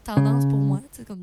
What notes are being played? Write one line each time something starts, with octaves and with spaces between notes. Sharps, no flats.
C#3